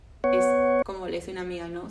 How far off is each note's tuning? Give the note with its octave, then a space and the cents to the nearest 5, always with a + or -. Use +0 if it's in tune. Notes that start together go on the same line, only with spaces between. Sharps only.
B3 +5 C#5 +0 F#5 +15